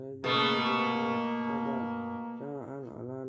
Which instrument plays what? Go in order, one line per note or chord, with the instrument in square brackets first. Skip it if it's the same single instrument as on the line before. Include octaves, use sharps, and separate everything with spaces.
[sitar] B2 A3 [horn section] A#3